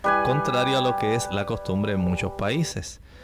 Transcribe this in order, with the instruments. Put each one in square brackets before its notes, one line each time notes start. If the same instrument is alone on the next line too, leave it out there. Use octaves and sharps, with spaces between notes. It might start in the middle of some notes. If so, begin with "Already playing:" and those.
[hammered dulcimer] G3 B4 G#5